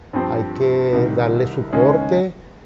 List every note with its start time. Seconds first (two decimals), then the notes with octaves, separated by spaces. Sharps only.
0.13 G2 F3 C4 G4 C5
0.93 C2 C3 D#3 G3
1.72 D#2 C#3 G#3 C#4